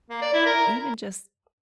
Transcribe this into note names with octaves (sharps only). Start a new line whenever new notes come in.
A#3
D5
E4
A#4